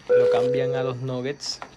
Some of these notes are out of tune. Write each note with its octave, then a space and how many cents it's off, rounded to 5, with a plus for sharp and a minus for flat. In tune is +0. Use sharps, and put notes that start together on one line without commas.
G#4 +10 B4 +0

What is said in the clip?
lo cambian a los Nuggets